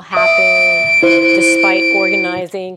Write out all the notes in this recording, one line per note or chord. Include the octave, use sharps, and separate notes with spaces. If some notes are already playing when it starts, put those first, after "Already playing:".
E5 D#6 D7
E4 C5